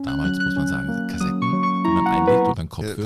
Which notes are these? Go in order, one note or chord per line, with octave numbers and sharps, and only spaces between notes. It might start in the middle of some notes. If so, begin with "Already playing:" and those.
Already playing: C#4
F#6
F#3 F#6
F#6
C#4
A#3
F#3 D#6
C#6
F#3
C#6
E4 A#5
F#5
B3
B4